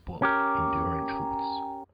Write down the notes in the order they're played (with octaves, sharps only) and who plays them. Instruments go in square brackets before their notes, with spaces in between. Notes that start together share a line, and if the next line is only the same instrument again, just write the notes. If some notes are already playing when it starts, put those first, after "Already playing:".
[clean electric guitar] C#4 G4 A#4